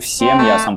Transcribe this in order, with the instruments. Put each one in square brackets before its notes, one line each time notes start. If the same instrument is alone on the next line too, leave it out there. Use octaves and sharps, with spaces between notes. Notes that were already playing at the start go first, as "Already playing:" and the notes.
[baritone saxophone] C4
A3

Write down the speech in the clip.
всем. Я сам